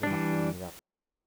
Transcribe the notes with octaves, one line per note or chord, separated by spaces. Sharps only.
E3 G3 D4